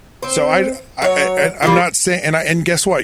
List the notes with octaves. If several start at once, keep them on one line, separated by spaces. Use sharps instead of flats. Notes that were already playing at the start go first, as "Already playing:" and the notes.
C4 C5
F#3 C#5
G3 A#3 C4 F4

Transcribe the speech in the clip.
So I, I, I am not saying, and I, and guess what?